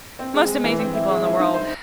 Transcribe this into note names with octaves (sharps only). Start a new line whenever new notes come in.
C4
G#3
G#3
E3
C4
E4
G#3
E4
D#4
C5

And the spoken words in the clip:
most amazing people in the world.